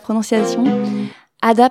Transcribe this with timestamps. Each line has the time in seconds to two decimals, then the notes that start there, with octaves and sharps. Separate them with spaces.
0.34 F3 A#3 C4
0.66 C3 G#3 B3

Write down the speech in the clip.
prononciation. Ada